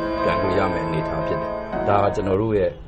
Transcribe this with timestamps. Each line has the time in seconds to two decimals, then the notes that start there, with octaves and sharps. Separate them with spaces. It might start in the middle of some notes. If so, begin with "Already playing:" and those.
Already playing: A2 E3 G#3 C5 D#5 C6
0.18 C5 D#5
0.30 A4
0.44 A4
0.56 C5
1.21 C5 D#5
1.73 A2 F#3 A3 D#5 F#5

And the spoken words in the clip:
ပြိုင်လို့ရမယ့် အနေအထား ဖြစ်တယ်။ဒါက ကျနော်တို့ရဲ့